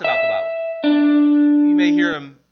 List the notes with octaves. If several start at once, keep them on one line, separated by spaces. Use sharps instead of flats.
E5
D4